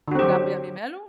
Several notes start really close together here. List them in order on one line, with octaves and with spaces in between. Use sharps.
D3 F#4 C4 G4 F#3